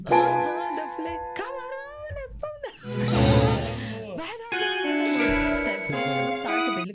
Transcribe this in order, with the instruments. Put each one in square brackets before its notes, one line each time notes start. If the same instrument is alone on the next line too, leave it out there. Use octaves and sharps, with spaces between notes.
[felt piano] F4 B4 G#5 A5 D7
[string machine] B2 G#3 B4
[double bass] D2 A2 [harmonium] C#4 [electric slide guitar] F4 A4
[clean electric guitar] F4 F#4 F#5 [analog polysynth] G#5 F#6 G6
[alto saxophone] D4 [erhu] E4 [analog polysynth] C#7
[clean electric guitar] A#4 B4 C#5
[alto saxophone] C4 [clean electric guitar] G#4 C#5 [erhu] F5
[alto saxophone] E4 [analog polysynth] F#5 [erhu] D#6